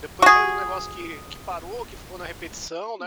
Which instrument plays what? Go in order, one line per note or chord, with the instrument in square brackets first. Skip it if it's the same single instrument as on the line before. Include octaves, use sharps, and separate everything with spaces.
[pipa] F#4 G#4